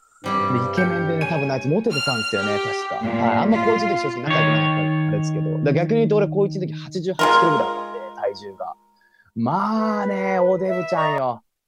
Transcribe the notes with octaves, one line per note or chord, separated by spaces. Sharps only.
G2 C3 G3 E4
G4 G6 C#7
C#5 G#5 D#7
F6
G4
A#2
F4
D#3 C#5
G#3 F4 A#4
B4
E5
D5 D#5 A#5 C#6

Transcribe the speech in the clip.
で、イケメンでね、多分あいつモテてたんですよね、確か。はい。あんま高1の時正直仲良くなかったあれですけど。だ逆に言うと俺高1の時88キロぐらいあったんで、体重が。まあね、おデブちゃんよ。